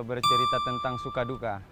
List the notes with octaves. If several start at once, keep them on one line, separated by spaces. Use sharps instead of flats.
D6